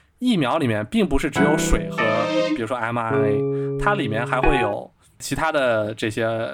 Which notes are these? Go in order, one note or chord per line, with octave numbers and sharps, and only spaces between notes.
D2 E3 G3 E4 F#5
D#4 A4 C5 D5 D#5
C#3 D6
F#4 G#5